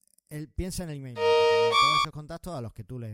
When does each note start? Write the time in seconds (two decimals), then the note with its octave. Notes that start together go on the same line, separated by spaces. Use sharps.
1.18 A#4 D#5
1.73 C#6 D6